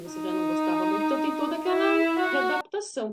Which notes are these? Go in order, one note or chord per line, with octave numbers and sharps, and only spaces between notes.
D#4
E4
F#4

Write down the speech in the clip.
você já não gostava muito. Então, tem toda aquela readaptação